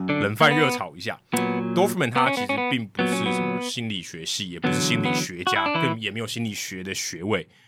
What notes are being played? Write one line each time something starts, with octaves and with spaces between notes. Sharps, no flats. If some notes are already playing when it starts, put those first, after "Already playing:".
Already playing: F#2
D3 D4
A#3
B3
A#2 F#3 B3
B3
C#4
B3
C#4
B3
A#2 F#3 B3
C#4
B3
E2 D3 F#3 B3
B3
F#4
E4
D4
E3 E4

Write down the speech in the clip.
冷饭热炒一下。Dorfman 他其实并不是什么心理学系，也不是心理学家，更也没有心理学的学位，